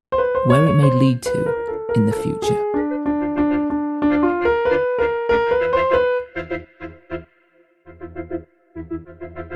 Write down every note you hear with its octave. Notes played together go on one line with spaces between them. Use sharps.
C5
B4
C5
C#5
C#5
C5
B4
A#4
A4
A#4
A4
G#4
D4
D4
D4
D4
D4
F4
A#4
B4
A#4
A#4
B4
C5
B4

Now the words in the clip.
where it may lead to in the future.